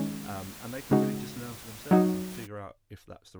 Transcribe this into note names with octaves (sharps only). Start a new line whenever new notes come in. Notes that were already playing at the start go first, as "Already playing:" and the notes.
Already playing: D#3 G#3 C#4
C#3 G#3 D#4 F#4
F#3 D#4 F#4